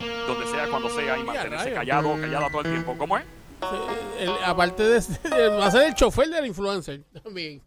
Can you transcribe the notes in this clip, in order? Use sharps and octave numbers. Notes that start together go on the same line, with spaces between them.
A#3
D#3
B6
E3
F#3
A#3
F#3
D#5
G5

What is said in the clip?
donde sea, cuando sea y mantenerse callado o callada todo el tiempo. ¿Cómo es? Se- el- aparte de, de- va a ser el chofer del influencer también.